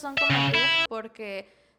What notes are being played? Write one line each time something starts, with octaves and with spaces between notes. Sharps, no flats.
E5
C#3
E4